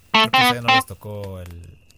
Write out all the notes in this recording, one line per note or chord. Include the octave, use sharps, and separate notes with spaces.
A3
C4
B3
C4